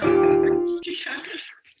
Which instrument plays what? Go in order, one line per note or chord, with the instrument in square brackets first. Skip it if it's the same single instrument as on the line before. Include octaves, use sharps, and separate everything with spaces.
[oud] D#2 G4 [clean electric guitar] F4 D5